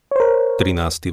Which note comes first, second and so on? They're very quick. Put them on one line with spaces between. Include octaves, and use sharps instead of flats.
C#5 C5 A#4